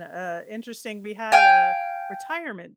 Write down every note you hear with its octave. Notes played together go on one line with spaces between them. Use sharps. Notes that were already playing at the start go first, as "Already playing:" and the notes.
F5 G5 G#5